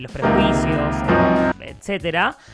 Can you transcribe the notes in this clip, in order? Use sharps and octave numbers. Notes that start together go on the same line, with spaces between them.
C#2 C3 D#3 A#3
F#2 F3 C4 D#4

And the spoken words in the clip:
los prejuicios, eh, etcétera,